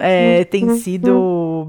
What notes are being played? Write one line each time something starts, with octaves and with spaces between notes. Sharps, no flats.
A#3
A#3
B3